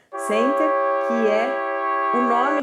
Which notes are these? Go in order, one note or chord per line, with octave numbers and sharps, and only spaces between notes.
E4 G4 C#5